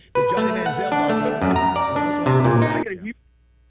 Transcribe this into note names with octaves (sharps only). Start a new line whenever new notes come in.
B4
A3
F#5
D4
A3
F#2
A#5
D5
D4
C3
A#2
D#4